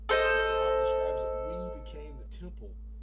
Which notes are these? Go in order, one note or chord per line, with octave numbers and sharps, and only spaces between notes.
A4 C5 D#5